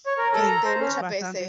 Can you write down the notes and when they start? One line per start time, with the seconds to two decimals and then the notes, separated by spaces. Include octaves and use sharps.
0.06 C#5
0.18 A#4
0.33 A4
0.47 A#5
0.65 C5
0.80 C#4